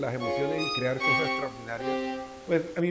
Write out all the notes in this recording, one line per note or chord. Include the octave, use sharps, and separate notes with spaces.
C#4 F4 G#4 C#6
D#6
C4 G4 C#6
C4 G4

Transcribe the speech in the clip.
las emociones y crear cosas extraordinarias, pues a mí